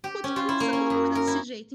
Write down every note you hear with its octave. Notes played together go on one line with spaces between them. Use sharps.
G4
C#4
F4
E4
A#3
C#4
F#2
A#4
E4